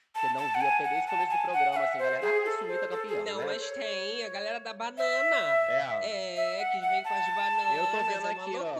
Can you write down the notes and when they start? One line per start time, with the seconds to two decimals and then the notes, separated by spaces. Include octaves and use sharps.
0.15 A5
0.38 A5
0.55 F#5
0.61 G#5
0.84 F#5
1.07 A5
1.30 G#5
1.53 F#5
1.72 F#5
1.76 E5
1.99 C5
2.22 G#4
2.46 A4
2.68 C5
2.91 A4
3.08 G#4
3.26 A4
3.37 A4
3.43 C5
3.60 C#5
4.98 E5
6.36 E5
6.59 F#5
6.82 F#5
7.05 A5